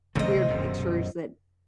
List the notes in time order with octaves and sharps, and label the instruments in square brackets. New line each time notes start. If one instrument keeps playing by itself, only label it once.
[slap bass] C3 D#3 A3 [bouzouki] C4 D#5
[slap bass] D#1 F#2 B2